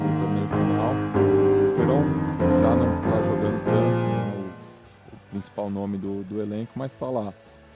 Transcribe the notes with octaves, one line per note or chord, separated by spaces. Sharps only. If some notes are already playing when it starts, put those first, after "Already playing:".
Already playing: G#2 D#3 A#3
G#1 G#2 D#3
G#1 G#2 G3 D4 G4
G1 F2 D#3
F1 F2 D3 F3 C4
G#1 G2 F3
A#2 F3 G#3